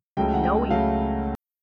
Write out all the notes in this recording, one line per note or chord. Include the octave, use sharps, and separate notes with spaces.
C#2 C#3 F#3 A3 G5
F#5
G5
C#2 C#3 F#3 A3 F5